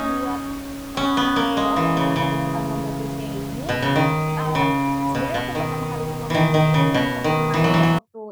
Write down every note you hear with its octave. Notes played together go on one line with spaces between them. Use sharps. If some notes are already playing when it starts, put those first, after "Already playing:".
Already playing: C#4 D#4
C#4
B3
A#3
G#3
E3
C#3
C#3
B2
C#3
D#3
C#3
B2
B2
D#3
D#3 E3
D#3
C#3
B2
D#3
E3
F#3
E3
F#3